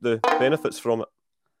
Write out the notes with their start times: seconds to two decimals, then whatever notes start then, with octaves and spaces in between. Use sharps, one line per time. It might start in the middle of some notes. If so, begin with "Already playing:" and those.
0.24 B3
0.28 F4
0.31 D#3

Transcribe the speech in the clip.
the benefits from it.